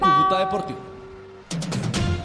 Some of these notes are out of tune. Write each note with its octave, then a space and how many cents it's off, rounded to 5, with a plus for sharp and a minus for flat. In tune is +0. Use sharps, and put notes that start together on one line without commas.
G4 -45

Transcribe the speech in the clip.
Cúcuta Deportivo.